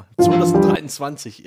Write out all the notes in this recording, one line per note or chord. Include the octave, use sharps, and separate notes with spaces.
G2 E3 F3 F4
G3 G4